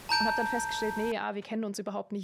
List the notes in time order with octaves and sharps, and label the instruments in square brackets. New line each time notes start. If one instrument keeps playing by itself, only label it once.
[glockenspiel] A5 A#5 G6 D7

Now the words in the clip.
Und habe dann festgestellt, nee, ah, wir kennen uns überhaupt nicht.